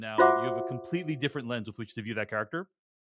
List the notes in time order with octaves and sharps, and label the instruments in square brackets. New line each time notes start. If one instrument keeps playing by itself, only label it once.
[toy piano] F4 F#4 C5 E5 F#5 D6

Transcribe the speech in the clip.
Now you have a completely different lens with which to view that character.